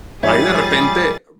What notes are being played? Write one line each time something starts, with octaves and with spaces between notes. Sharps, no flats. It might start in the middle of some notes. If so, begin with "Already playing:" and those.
G#2 F3 G3 D#4 G#4 C#5 E5 A6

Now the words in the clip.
Hay de repente,